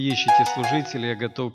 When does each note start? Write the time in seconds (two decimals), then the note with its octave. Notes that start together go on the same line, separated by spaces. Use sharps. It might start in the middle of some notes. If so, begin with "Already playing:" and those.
0.10 F#4
0.28 B3 F5 G#5
0.46 B3 F#5 A#5
0.64 F#4 F5 G#5